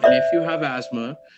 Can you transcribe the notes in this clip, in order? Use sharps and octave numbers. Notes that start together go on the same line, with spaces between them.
C5 D5 E5